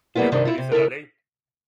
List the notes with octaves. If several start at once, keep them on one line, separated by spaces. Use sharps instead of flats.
F#3 G3 A#3 B3 E4 F4
G2 C3 D#3 D4
E4 F4
C3
C#3 E4 A4 A#4